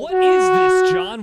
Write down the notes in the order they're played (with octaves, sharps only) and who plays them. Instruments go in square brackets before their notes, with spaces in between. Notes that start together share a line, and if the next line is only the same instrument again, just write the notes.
[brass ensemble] F#4